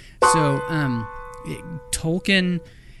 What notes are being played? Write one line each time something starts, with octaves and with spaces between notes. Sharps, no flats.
B4 A5 C6 C#6 D#6 F#6